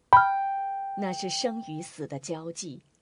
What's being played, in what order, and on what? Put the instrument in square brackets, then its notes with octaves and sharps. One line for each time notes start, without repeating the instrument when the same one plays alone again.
[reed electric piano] G5 [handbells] B5 F6